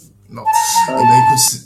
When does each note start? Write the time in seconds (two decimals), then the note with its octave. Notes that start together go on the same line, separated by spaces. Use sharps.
0.46 A5
0.53 A#5
0.75 A#5
0.98 A5